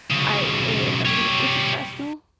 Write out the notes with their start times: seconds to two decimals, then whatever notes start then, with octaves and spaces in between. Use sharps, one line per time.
0.11 B1 C#3
1.05 G3 C#5